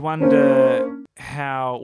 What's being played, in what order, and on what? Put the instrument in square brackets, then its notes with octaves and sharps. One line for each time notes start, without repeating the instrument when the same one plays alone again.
[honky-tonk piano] A#3 C#4 D4 [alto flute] C5